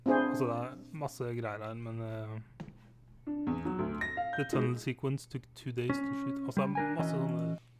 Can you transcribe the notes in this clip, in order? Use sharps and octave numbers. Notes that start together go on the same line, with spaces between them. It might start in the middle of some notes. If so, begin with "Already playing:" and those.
C4 D4 E4 G#4 C5 G#5
D4
E2
F#3
D2
A#6
F5
G6
G#3
C#4
G3
D4 A#4 G#5
E3 C#4 F#4 D#5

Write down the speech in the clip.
Altså, det er masse greier her, men uh, The tunnel sequence took two days to shoot. Altså, det er masse sånne